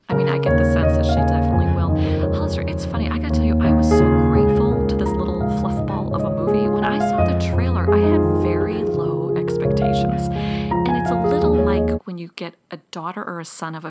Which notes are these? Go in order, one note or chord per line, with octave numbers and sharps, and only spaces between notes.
C#3 A#4
D#2 C#5
D#2 D#5
F5
C#3 G#5
F2 G#5
D#3 D#5
A#4
G#3 C#5
D#3
D#2
D#2
D#2 D#4
G#4
C#3 F4
C#2 G#4
C#2 A#4
F3 A#5
C#2 F5
G#2 D#5
G#2 C#5
D#5
C#5
F4
G#3 G#4
F4
G#3 G#5
F5
F2 D#5
F2
G#3 G#4
D#4
F4
D#3
F4
G#4
F4
F3 G#4
F4
G#4
F4
C#3 G#4
F4
F3 G#4
A#4
C#2 C#5
F5
F3
G#3
F3 A#5
G#5
F3 F5
G#4
D#2 G#4
C#5
D#5